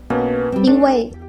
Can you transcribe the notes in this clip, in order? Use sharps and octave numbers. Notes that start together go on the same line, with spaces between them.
B2 A#3 B3 C#4
G3 C4
A3 D4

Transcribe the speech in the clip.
因为